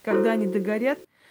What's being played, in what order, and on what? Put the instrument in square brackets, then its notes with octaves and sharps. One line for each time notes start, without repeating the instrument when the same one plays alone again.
[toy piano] E4 F#4 A4 C5 C#5